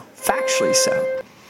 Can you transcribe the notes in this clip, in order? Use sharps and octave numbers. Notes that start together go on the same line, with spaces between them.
C5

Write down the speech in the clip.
factually so,